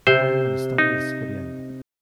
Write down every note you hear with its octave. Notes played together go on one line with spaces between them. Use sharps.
C3 C5
D#4